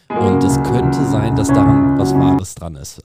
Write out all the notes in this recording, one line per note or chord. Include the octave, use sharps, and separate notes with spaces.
G#3
F#3 A#3
C#3
C#2
F#3
C#2
C#3
C#2
C#2
C#2 C#4
C#2
C#2
F#3
C#3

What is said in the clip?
Und das könnte sein, dass daran was Wahres dran ist.